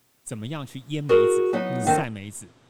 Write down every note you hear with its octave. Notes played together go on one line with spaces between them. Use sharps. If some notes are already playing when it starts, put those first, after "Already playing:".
F#4 G#4 A#4
F#3 B3 D#4
D3 D#3 C4